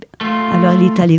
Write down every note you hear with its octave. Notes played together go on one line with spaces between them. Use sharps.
A3 F4